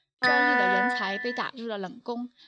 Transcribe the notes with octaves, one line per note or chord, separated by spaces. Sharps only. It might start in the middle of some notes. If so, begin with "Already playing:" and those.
B3 A6 B6